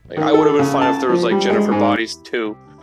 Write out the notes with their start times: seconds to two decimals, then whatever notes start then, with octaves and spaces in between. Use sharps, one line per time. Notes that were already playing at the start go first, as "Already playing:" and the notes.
0.17 D#3
0.34 A4
0.59 C#3
0.81 A5
1.09 F3
1.31 G3
1.50 G#3
1.72 G#2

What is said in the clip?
Like I would have been fine if there was like Jennifer Bodies too.